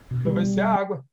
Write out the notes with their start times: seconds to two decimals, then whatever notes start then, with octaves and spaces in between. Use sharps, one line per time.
0.11 B2
0.25 G3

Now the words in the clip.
vai ser água.